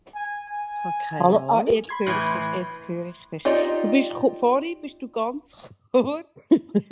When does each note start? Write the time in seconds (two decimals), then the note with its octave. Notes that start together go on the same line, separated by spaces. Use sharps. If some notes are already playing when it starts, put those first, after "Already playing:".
0.15 G#5
0.50 G#5
1.89 B5 C6 G#6
2.06 A2 E3
3.45 D#4 F4 G4 D5 D#5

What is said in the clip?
Ich habe keine Hallo, ah, Ahnung. jetzt höre ich dich, jetzt höre ich dich. Du bist, vorhin bist du ganz kurz